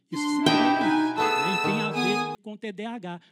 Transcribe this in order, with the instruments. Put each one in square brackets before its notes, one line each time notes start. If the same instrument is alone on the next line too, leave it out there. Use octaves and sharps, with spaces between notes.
[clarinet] D4 [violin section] C6
[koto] B2 D#4 E5 [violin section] E4 G4 [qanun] G5
[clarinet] D#4 [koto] B4 E5 [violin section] G#5
[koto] A3 B3 G#4 [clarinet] A5 [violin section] E6
[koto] D#3
[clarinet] B3 [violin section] G#4 G#5 D#6